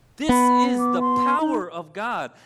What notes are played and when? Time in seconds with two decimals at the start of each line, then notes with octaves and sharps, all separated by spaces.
0.29 B3 B5
0.79 D6
1.01 C6
1.41 D#4